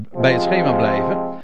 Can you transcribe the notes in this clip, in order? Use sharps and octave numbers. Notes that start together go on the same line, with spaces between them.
C3 F3 G#3 C4 F4